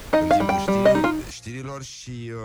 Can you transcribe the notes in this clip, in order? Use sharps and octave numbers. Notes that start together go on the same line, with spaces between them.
D#4 D#5
F5
G3
G5
G3
D#5
D#4
F4